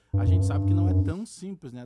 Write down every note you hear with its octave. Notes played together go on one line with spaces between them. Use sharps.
G2
F#2
G2
F#2